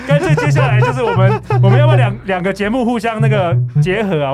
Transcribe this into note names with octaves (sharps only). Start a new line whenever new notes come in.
D#3
D3
C#3
C3
B2
C3
B2
B2
C#3
C3
B2
D3